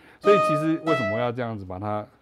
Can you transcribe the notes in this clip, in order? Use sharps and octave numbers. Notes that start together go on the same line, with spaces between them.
D#5
E5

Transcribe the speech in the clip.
所以其实为什么要这样子把它